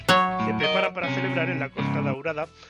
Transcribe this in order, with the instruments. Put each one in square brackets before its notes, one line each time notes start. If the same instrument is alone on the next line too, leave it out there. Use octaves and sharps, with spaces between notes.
[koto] F#3 C#5
[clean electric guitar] A2
A#4 D#5
C3 C#4
G#2 C#3